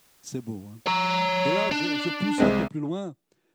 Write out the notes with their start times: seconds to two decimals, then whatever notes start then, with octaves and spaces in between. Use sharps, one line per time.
0.87 C#5 A#5
1.71 D4
2.38 C2 G#3 C4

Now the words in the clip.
C'est beau. Hein. Et là, je, pousse un peu plus loin